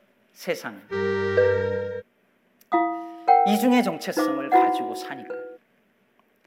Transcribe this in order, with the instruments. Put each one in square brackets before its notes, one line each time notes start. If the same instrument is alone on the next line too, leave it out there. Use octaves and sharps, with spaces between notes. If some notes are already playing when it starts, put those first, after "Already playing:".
[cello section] G2 A#4 [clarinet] G4
[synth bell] B4
[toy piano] E4 F5 D#6
A#4 C#5 F#5 G5
D#4 B4 C5 E5 D6
E4 F#4 B4 D#5 F#5
B4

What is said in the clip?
세상 이중의 정체성을 가지고 사니까요.